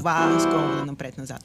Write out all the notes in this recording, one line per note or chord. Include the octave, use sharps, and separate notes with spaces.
E3 G3 B3 E4 F#4 C5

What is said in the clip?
това скролване напред-назад.